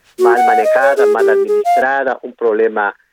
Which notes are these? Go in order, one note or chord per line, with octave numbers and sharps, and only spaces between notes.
F#4
F#5
D#5
C#5
G#4
G4
G#4
F5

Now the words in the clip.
mal manejada, mal administrada, un problema